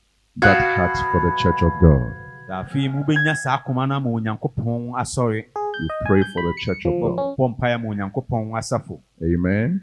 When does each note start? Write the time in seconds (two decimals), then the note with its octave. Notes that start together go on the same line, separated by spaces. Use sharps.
0.42 B2 F#4 F5 F#6 G#6
3.16 G#6
5.56 G#4
5.74 G6
5.90 D#5
6.06 G#5
6.22 G6
6.37 B5
6.57 C#7
6.85 F3
7.18 C#4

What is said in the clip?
that heart for the church of God. sɛ afei mu wobɛnya saa akoma no ama onyankopɔn asɔre You pray for the church of God. bɔ mpaeɛ ma onyankopɔn asafo Amen.